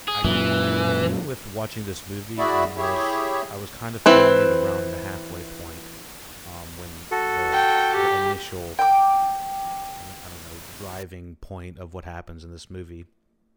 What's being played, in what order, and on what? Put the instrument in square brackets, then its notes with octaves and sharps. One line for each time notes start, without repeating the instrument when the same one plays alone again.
[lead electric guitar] G#4
[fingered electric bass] F#2 A#2 [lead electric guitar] E3
[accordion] E4 F#4 G#4 D5 E5 B5
E4 G4 G#4 C#5 E5
[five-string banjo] E3 C4 B4
[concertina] F#4 A4
[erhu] G5
G4
[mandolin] G5 D6